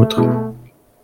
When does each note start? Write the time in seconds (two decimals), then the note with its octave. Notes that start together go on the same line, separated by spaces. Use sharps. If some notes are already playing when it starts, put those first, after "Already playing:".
Already playing: A3
0.17 B2 G#3 B3 E4